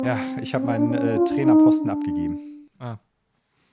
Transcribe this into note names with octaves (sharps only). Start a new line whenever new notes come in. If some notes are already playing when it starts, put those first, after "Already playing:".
Already playing: C4
C4
C#4
D4
C#4
C#4
F4
D4
D#4
D4